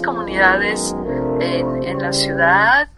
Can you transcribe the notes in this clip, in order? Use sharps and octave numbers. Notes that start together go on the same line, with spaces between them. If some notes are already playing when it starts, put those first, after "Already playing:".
Already playing: F2 C#3 F3 F4
F#2 D#3 G#3 B3
A#4
C3 F3 A3 D4 A#4
C5
C#3 E3 G3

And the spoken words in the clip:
comunidades en, en la ciudad